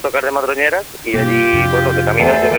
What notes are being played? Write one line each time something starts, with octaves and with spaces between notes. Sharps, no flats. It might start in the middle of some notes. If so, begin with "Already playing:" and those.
G2 B2 A#3 F4 G4
F2 C3 D4
E2 A3 A4 C5